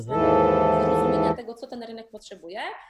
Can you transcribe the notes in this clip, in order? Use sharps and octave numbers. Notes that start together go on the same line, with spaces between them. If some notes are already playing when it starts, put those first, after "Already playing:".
D#2 G#2 E3 A4